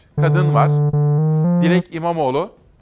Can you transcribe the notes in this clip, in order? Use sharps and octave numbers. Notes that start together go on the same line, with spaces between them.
D3
D3
D#3
F3